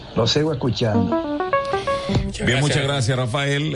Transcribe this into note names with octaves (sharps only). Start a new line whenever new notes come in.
A#3
E4
D4
F#4
C#5
G4
C#5
G3